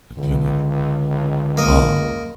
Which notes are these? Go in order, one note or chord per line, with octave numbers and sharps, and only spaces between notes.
C#2 D3
A#3 D#5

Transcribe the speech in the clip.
挺那啥。啊，